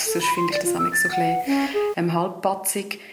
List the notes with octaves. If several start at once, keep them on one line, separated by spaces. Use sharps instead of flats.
A4
B5
C6
D5
F4
E6
A6
F#5
C#4
G#4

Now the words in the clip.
Sonst finde ich das auch so ein bisschen ähm, halbpatzig.